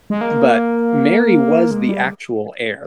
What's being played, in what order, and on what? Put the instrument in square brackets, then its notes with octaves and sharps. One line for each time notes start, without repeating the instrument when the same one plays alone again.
[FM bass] G#3
A#3
G#3
G3